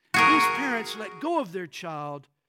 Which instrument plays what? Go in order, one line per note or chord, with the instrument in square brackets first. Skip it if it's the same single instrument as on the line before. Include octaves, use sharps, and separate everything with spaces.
[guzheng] F#4 G#4 A#4